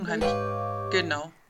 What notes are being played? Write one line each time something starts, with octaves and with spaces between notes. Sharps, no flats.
G#2 G4 B4 C#5 D#5 F5 G5 D6